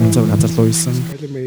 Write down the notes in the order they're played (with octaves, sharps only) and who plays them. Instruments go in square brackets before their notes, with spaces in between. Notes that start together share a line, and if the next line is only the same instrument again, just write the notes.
[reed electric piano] E3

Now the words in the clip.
буцаад газар руу исэн.